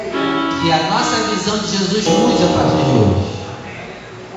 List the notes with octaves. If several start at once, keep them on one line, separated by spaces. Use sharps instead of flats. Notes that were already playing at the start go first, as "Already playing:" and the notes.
C#4 E4
B5
D#4
D#2 E3